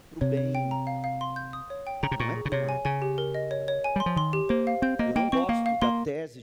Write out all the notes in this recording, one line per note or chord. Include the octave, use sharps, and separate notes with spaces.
C3 C#5
C#5
G5
A#5
F5
F5
C6
G6
D#6
C#5
G5
C#3 A#5
C3
A#2 C#6
G#4
C#3
C3 C#5
G#5
C#3 G#5
G4
A#4
D#5
C#5
C#5
G#5
G3 C6
F3
D#3 C6
G4
A#3 C5
F5
C4 G6
A#3 D#5
A#3 G5
C4 C#6
A#3 F5
F5
A#3 C6